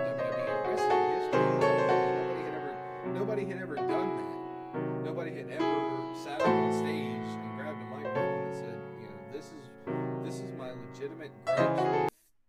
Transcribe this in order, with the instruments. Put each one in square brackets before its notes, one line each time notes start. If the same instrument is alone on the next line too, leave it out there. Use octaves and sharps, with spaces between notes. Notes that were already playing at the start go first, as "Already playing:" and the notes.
Already playing: [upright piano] C3 E3 C#5 E5
C5 D#5
D#5
C#5
G#4 C5
F#4
G#4
F#4 A4
C3 D#3 F#3 G#4 C5
A4 C#5
C5
F#4 A4
C3 F#3
F#4
E4 G#4
C3 D#3 F#3
E4 G#4
C5
A2 E3 F#4 A4
C5
C#3 F#3 A4 C#5
C3 D#3 F#3
E5
C#3 E3 C5 D#5
F#4
G#4
A4